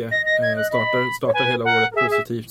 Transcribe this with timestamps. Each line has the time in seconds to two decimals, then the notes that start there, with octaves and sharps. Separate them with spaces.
0.11 D#5 A#6
0.26 A#6
0.42 G#6
0.57 F#6
0.72 B5
1.26 C#5
1.34 B4 G#5
1.64 A#4 F#5
1.91 A#4
1.95 G#4 E5
2.11 E5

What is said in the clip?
Eh, startar, startar hela året positivt.